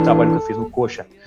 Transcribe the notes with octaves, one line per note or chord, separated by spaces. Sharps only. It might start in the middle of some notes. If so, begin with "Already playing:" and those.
Already playing: E3 D4 A4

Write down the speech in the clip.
trabalho que eu fiz no Coxa,